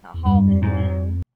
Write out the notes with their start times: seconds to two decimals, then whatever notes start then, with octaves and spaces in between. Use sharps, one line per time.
0.14 E2
0.25 G2
0.38 F2
0.62 G#2